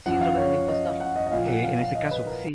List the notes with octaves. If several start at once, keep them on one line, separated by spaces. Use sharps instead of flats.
F#2 F3 F#5
F5
C#5
D#5
F5
F#5
D#5
D#5
A#2 F3 F5
F#5
F5
F5
D#5
B4
A#4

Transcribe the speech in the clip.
Síndrome del impostor. Eh, en este caso. Sí.